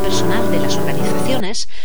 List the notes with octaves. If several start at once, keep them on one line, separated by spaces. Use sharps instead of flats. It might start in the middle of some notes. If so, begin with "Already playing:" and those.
Already playing: A2 G3 D4 F#4 G4
A2
G3 D4
E2
B2 F#3 A3 D4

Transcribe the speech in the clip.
personal de las organizaciones